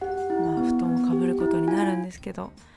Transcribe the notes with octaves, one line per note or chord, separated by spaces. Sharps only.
G4 F#5
E4
B3
B3
G4
E4
F4 G#5